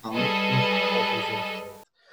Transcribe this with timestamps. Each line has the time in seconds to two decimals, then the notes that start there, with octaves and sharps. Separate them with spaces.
0.13 G3 G#4 A4 B4 D#5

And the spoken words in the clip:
kalmak zor. biraz özlemişiz evet.